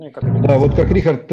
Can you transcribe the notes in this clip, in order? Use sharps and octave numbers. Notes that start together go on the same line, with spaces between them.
A#2 C#3 F3
C2 G#2 C3